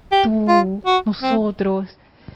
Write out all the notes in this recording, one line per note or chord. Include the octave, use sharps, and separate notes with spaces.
G4
F4
F#4
C4